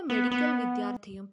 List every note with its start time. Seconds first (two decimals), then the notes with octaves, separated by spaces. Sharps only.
0.10 B3
0.31 B3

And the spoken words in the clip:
മെഡിക്കൽ വിദ്യാർത്ഥിയും